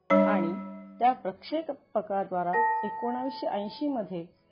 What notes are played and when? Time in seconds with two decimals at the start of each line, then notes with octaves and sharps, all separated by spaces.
0.10 G3 D4 C#5
2.53 A#4 A5 A#6